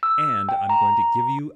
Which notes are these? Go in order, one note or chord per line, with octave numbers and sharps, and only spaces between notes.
E6
G5
A#5